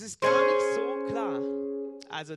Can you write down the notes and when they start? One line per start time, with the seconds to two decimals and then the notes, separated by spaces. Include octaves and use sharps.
0.22 C#4 G#4 C5